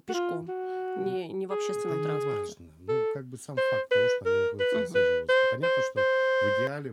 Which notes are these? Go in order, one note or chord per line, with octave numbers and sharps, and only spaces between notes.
F#4
F4
F#4
G#4
A4
C5
B4
A#4
B4
B4
C5
C5
C5